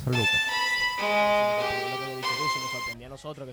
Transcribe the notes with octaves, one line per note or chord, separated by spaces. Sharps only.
A5
B5
G#3
G4
C6